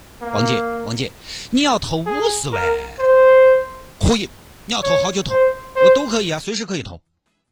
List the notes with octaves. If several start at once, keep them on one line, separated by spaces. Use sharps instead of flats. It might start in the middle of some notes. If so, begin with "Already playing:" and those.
A#3
G#4
A#4
C5
C#5
C5
C5